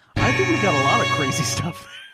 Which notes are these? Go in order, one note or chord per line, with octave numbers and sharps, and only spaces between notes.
G2 B2 C#5